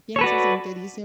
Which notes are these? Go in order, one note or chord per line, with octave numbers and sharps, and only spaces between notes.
F#4 A4 B4 C#5 D5